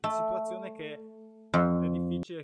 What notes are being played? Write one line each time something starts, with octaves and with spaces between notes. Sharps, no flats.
A3
F2